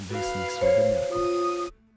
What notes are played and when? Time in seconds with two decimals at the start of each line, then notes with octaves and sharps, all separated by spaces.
0.11 F#4 B4 F5
0.61 C5 C#5
1.09 F4 D#6